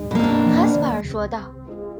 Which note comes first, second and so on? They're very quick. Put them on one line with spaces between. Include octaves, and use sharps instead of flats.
B2 A#3 C4 D4